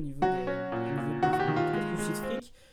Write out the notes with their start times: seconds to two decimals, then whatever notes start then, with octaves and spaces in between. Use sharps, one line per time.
0.22 F#3 F#4
0.47 C#4
0.72 A#2
0.97 A#2
1.23 D#3 F#4
1.33 F#4
1.40 G4
1.48 D#3
1.56 F4
1.73 G#3
1.98 G#3
2.23 C4